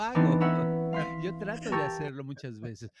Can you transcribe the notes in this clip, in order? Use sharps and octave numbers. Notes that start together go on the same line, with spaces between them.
E3 B3 C4 D4 D#4
B3 C#4 A#4 E5 F#5
F5 C6 B6
G4 A4 A#4 C#6